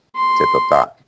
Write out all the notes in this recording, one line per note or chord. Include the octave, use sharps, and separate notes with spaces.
C6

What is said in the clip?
se tota,